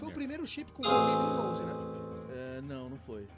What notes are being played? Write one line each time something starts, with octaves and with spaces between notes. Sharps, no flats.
A1 C4 G#4 F5 D#6